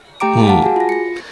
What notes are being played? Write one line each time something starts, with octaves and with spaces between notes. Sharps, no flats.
A3 G4 G5 A#5 D6 D7
F5 F#5 A5
F#4 G#4 G#5
F4 A#6
A#6 C#7